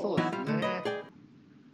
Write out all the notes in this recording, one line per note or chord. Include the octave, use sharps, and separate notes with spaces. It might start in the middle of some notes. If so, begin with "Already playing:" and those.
E3 F#3 B3 D#4 E4 F#4
G3 F4
D3 A3
B4 D#5
G#4 D5 G5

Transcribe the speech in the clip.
そうですね。